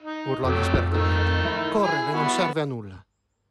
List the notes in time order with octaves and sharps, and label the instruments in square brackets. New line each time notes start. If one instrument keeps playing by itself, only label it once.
[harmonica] D#4
[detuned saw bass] F2 [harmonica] F#3 A3 G4
[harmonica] D#3 A3 D#4
[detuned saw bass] E4
[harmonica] G#4
G3 B3 F#4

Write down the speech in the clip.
urlò disperatamente. Correre non serve a nulla.